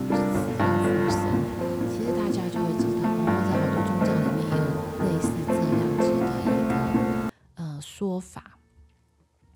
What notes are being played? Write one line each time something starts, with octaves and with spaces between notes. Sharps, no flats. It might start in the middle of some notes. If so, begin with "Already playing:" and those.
Already playing: C3 G3 D4 F4
G3 D4 F4 A#4
G1
G2 F3
G1
G2 F3
A#2
F3 C4
A#2
F3 C4
A#2
F3 A3
A#2
F3 A3
G2
D#3 A3 C4
G2
D#3 A3 C4
G1
F2 D#3
G1
F2 D#3
A#2
F3 A3 C4
A#2
F3 A3 C4
C2
A#2 A3 C4
C2
A#2 A3 C4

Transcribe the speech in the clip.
死而复生，其实大家就会知道哦，在好多宗教里面也有类似这样子的一个呃说法。